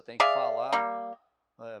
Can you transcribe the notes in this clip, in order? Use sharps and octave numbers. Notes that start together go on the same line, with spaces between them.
G#4 D5 E5 F5
G3 A#3